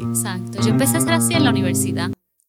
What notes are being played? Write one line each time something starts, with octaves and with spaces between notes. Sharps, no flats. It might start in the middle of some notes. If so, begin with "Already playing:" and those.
Already playing: A#2
A#2
C3
A#2
C3
A#2
G#2 C3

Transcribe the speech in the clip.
Exacto. Yo empecé a ser así en la universidad.